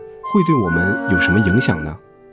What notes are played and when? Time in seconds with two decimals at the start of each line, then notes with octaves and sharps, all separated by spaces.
0.23 C6
0.66 A#3 C#4 F#6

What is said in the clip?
会对我们有什么影响呢？